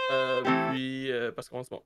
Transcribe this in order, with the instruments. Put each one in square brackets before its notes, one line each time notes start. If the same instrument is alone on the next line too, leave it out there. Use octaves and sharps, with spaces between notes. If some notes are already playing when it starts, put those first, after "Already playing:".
Already playing: [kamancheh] C5
[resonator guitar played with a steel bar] E3 A3 C4 E4 G4 [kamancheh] A4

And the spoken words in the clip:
puis, parce